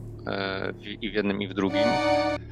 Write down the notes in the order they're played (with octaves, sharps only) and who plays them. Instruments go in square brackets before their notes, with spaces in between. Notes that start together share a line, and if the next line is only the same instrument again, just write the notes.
[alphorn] D4 [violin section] D#4 D5 F#5